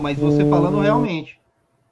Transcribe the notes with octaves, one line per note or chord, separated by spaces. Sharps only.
D3
D3